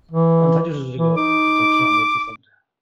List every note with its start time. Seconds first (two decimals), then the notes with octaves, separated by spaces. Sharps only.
0.12 E3
0.97 E3
1.17 D#4 D6